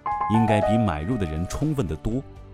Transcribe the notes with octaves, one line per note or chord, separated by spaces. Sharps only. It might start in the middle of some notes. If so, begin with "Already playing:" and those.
G#5 C6
G#5 C6
F#5 A5
E5 G#5
D#5 F#5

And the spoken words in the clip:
应该比买入的人充分的多。